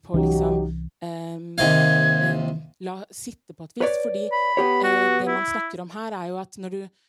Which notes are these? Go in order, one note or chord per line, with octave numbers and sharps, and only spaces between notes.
C2 E3 F#3 C#4 D#4 G4
D#2 C3 F5 G#6
B4 C#5 D5
B5
B3 G4 C#5
F#4
E4